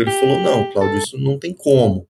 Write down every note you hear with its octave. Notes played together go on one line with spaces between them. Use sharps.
G4
A4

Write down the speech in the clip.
Ele falou, não, Cláudio, isso não tem como.